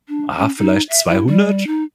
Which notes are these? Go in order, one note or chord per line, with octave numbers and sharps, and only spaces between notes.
D4
C#4
D#4
E5
E4
G3
D#4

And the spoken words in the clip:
ah, vielleicht 200,